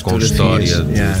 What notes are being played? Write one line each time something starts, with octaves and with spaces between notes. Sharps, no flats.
D3
G#3
C#3
B2